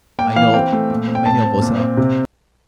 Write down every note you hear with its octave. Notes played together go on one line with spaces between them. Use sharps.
A#3 G5
E3 F5
C4 G5
A3
A#2
C4
G5
A2 A5
C4
A#2
C4
C3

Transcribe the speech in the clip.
I know many of us are